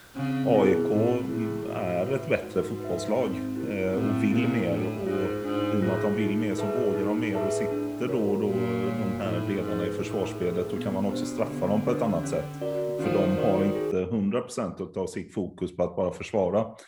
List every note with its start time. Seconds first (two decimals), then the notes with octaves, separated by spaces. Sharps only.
0.15 C#3 C4
0.53 B2 E4 G#4
0.91 A2 C4
1.29 A2 E4 G#4
1.67 A2 F#4
2.05 B4 E5
2.42 G#2 F#4
2.80 B4 E5
3.18 C4
3.56 E4 G4 A#4
3.93 A2 C4
4.31 A#2 E4 G4 A#4
4.69 A2 D4
5.06 G#2 F4 G#4
5.44 G#2 D4
5.82 A2 F4 G#4
6.20 A2 D#4
6.58 G#4 B4 E5 A5
6.95 D#4
7.33 G#4 B4 E5 A5
7.71 D4
8.09 F#4 A#4 C#5
8.47 A#2 D4
8.84 F#4 A#4 C#5
9.22 A2 D#4
9.60 G#2 G#4 B4
9.97 A2 D#4
10.35 G#4 B4
10.73 A#2 B3
11.10 B2 D4 G4 C5
11.48 D3 B3
11.86 D4 G4 C5
12.24 C#4
12.61 F#4 A#4 D5
12.99 D#3 F3 C#4
13.37 D#3 F#4 A#4 D5
13.75 G#4